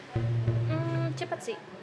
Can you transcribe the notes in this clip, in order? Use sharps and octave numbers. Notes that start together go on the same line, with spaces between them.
A#2
A#2
D3
C3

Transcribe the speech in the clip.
Hmm, cepet sih,